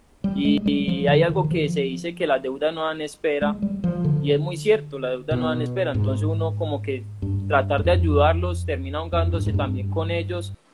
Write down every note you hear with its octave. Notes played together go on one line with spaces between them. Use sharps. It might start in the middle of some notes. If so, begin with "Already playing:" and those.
G3
G#3
G3
F3
D3
D#3
D#3
F3
G#3
G3
F3
D3
B2
G#2
G2
G2
F2
F2
G2
G#2
G2